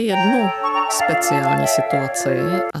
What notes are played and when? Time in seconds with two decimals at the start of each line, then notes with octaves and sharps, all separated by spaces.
0.10 C#5 G5 A#5
0.35 A4
0.60 D4 A5 C#6
0.73 G5 A#5
0.85 A4 E5 G5
0.98 D5 F5
1.11 F4 D5 F5
1.28 F5 A5
1.36 C#5
1.45 F5 A5
1.61 A4 E5 G5
1.86 C#5 D5 F5
2.12 F4 D5
2.25 C#5
2.37 A4 D5
2.50 D5 F5